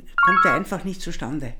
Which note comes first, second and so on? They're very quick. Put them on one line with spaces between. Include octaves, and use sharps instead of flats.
F6 C#6 G#6 C#7 E6